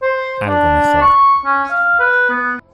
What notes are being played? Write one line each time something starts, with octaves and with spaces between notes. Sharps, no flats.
C5
D4
C#6
C#4
F5
B4
B3